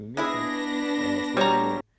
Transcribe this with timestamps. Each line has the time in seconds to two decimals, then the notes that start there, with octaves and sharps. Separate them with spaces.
0.17 G#3 B3 D4 E4 G#4 A#6
1.37 G3 F#4 C#5 A#5